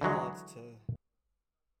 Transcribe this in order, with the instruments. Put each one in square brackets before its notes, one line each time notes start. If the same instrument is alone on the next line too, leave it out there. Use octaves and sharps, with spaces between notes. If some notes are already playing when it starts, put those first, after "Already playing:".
[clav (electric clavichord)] D3 E3 F#3 G#3